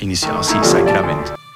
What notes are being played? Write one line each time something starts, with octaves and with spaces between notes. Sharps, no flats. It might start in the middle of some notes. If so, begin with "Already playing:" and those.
D#3 A3
A3 A#3 D#4 E4
A1 D2 G2 C3 F3 F#3
D5 A5
D2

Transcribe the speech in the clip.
initiatiesacramenten.